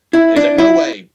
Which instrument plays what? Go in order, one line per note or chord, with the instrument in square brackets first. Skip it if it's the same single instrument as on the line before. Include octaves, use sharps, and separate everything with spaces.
[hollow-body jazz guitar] E4
D4
E4